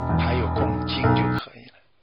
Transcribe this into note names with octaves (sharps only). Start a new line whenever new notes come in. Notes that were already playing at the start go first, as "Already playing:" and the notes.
Already playing: E1
E2
B1
B1